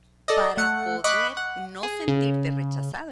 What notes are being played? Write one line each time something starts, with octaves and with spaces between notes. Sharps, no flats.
A4 D5 D#5
A3 F#5 C#7
D#5 B5 C#6 D6 F#6
F#5
G#4
C#3